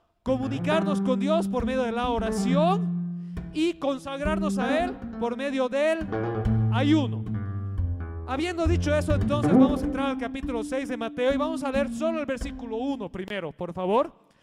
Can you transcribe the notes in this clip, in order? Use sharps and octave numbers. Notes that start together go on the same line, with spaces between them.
A#2
A2
F3
G3
A3
C4
G3
A3
G3
F3
E3
G3
A#3
C4
C4
A#3
A3
G3
G2
A2
A#2
A2
A2
A2
G2
F2
E2
F2
G2
A2
A#2
D3
C4
D4
D4
C4
D4
C4
A#3
C4